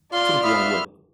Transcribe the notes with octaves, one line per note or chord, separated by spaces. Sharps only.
F4 D5 C6
B3 E5 F5 F6